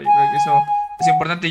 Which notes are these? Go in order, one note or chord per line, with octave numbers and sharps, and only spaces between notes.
G#5
F#5